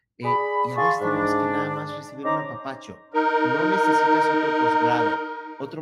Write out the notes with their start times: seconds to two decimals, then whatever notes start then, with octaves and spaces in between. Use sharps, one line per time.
0.24 G#4 D5 B5
0.78 G#4 F5 A5 C6 C#6
1.01 G#2 D4
2.25 C#4 D#4 C5 A#5 D6
3.14 D#4 A#4